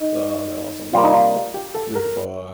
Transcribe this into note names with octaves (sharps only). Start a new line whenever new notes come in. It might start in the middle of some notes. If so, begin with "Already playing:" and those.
Already playing: D#4
C3 G3 A#3 F4
D#4
F4
G4
A4
A#4